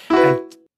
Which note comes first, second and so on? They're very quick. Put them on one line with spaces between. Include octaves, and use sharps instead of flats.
E4 F#4 B4